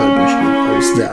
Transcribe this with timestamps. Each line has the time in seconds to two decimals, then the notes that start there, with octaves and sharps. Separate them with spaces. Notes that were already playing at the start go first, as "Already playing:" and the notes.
Already playing: C#4
0.14 A#3
0.40 C#4 E4
0.68 G4
0.71 F4